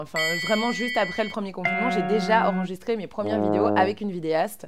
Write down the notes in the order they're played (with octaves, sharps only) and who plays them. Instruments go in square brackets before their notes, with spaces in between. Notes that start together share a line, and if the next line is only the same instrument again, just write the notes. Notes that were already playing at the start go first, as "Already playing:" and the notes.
[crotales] B6 C#7 G7
[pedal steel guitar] F#3 F5
[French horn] G#2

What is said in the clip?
Enfin, vraiment juste après le premier confinement, j'ai déjà enregistré mes premières vidéos avec une vidéaste.